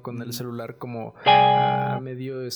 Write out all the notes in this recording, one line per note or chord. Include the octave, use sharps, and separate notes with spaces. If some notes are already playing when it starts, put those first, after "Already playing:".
C2 G#4 D5 G5 G#5